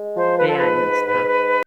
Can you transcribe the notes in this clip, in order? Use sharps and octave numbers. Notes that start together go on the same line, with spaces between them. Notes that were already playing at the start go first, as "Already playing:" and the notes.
Already playing: G#3
F3 C5
B4
A4
G#2 B4
G#2